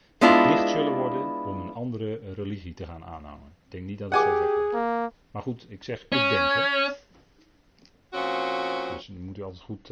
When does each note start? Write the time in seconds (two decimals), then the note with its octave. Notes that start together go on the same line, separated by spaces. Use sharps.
0.21 G#3 B3 D4 E4 F4
4.12 G4 G#4 F#5 G#5 D6
4.73 A#3
6.12 C#4
8.14 A#2 F3 C4 C#4 F#4